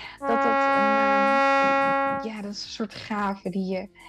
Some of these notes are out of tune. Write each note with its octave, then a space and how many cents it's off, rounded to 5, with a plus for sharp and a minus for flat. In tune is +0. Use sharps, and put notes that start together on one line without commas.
C#4 -20